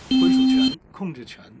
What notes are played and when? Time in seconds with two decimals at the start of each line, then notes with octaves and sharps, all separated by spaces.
0.11 C4